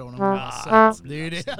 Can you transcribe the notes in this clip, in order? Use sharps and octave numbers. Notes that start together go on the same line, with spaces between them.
G3
A3